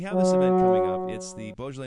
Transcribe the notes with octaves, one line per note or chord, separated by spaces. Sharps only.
F#3